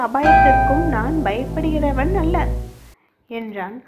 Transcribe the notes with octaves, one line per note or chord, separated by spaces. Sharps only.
A1 B2 E4 G#4 G5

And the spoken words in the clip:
அபாயத்திற்கும் நான் பயப்படுகிறவன் அல்ல என்றான்